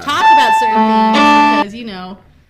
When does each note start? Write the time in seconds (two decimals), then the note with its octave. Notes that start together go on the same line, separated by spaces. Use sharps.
0.21 A5
0.72 A3
1.14 D4